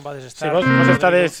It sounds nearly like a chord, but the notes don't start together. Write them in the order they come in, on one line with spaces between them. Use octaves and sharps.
C4 C3 A#3